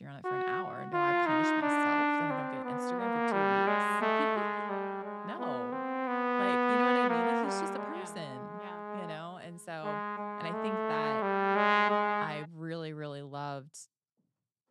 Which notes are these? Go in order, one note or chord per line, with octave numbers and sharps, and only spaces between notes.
F#4
F4
D#4
D4
C4
B3
A#3
G3
G#3
A3
G#3
G3
G#3
B3
C4
B3
A#3
G3
G#3
G#3
G#3
A3
G3
G#3
G#3